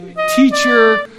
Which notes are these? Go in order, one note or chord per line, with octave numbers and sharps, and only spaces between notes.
D#5
D5